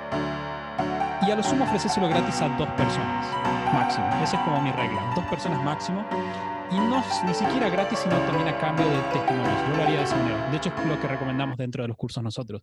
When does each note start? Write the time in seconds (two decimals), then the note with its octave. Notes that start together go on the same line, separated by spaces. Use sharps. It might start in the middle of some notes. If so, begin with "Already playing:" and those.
Already playing: D2 F#3 D5
0.12 D2 D3 F#3
0.78 D2 D3 F#3 F#5
1.00 G5
1.22 G5
1.45 D2 D3 F#3 G5
1.67 A5
1.89 F#5
2.11 C#2 B2 F#3 G5
2.78 C#2 B2 F#3
3.32 B5
3.44 C#2 B2 F#3 A5
3.67 G5
3.74 F#5
3.81 G5
3.89 F#5
4.11 C#2 B2 F#3 G5
4.23 A5
4.33 B5
4.56 A5
4.78 G2 F#3 B5
4.94 B5
5.12 A5
5.28 A5
5.45 G2 F#3
6.11 G2 F#3
6.77 G2 F#3 B5
6.94 A5
7.11 G5
7.27 A4
7.44 C#2 C#3 E3 G4
7.61 A4
7.78 D5
7.94 C#5
8.11 C#2 C#3 E3 C#5
8.33 B4
8.77 C#2 C#3 E3 B4
8.94 C#5
9.11 B4
9.28 G4
9.44 C#2 C#3 E3 F#4
9.74 A4
9.86 G4
9.98 F#4
10.11 D2 C#3 E3 E4
10.77 D2 C#3 E3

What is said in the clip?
Y a lo sumo ofrecéselo gratis a dos personas máximo. Esa es como mi regla, dos personas máximo. Y no ni siquiera gratis, sino también a cambio de testimonios. Yo lo haría de esa manera. De hecho, es lo que recomendamos dentro de los cursos nosotros.